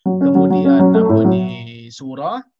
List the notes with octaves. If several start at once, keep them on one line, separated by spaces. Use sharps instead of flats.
F#3
C#4
F#3
F#3
C#4
F#3
A3
A2
F#3